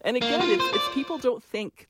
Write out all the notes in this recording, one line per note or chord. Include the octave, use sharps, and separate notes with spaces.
A#3
F4
C5
D5